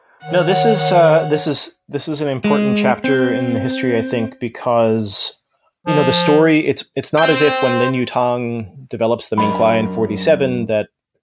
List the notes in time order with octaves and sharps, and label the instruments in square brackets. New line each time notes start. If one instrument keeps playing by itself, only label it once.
[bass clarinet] D#3 [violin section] C#5 F#5
[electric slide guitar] G#3
C4
[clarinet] F3
[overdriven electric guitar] C5 G5
[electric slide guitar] F#2 D4 A#4 [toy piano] D5 D#5 B5